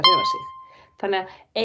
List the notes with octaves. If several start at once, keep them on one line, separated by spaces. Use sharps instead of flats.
C6